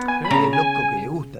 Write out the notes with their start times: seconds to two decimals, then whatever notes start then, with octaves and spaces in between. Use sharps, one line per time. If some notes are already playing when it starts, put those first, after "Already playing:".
Already playing: B3
0.08 G#5
0.25 B5
0.31 C#3 A#5
0.53 G#5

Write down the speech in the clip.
Pero, que eh, es loco que eh, le gusta.